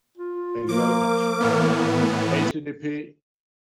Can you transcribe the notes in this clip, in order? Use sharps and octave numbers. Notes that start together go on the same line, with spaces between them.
F4
F3 A#3 D6
A2 E3 B3
D#3